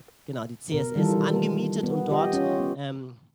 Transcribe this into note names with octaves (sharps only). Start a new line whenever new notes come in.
B2 A#4
D#3 E3 G3 F4 A4
B3
F4 G4 D#5
C#4 F4
B3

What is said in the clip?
genau, die CSS, angemietet und dort ähm,